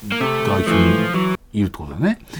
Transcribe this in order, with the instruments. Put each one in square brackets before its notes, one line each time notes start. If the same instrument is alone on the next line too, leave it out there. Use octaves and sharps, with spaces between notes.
[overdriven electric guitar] A#3
[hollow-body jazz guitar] C3 [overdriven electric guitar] A3
[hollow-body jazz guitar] E3 A3 [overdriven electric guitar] F3
[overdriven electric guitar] E3 [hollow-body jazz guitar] F#3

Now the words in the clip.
が一緒にいるってことだね、